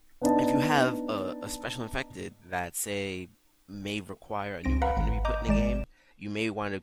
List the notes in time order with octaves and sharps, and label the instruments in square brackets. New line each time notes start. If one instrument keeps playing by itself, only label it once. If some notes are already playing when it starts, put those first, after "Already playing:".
[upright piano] B3 D4 D#4 A5
[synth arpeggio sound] C#2 C4 A#6 D7
B4 F5 F#5 A#5 B5
G#1
D#5 A#5 D6 G6
G#1 G#3 D5 E7